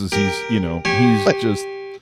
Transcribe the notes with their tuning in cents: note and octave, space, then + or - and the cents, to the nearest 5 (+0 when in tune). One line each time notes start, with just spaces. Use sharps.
G4 +15 A#4 +0
G4 +0 C#5 -20 G#5 +0